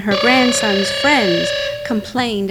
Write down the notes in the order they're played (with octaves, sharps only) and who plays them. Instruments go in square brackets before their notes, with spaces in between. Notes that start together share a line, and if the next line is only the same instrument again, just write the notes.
[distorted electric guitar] C#5 D5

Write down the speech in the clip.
her grandson's friends complained